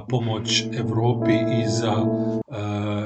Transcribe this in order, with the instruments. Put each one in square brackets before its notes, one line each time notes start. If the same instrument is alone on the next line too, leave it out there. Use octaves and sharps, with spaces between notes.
[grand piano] A#2
A3 E4
A#2
A3 E4
A#2
A3 E4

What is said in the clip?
pomoć Europi i za e,